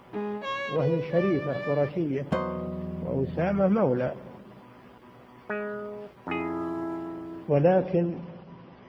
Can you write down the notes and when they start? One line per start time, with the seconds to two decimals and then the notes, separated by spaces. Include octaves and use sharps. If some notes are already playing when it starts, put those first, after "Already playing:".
0.12 G#3
0.44 C#5
0.79 B4
1.13 D5
1.50 D5
2.32 E2 F#3 B3 C5 D#5
5.50 G#3
6.27 F2 E4 G#4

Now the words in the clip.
وهي شريفة قرشية وأسامة مولى. ولكن